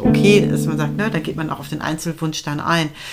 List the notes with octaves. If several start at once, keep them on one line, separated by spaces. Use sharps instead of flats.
D3 A3 B3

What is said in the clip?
okay, dass man sagt, ne, dann geht man auch auf den Einzelwunsch dann ein.